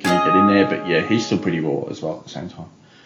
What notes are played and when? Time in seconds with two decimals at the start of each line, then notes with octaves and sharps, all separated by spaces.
0.05 C#4 G#4 A4 D#5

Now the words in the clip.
Can he get in there? But yeah, he's still pretty raw as well at the same time.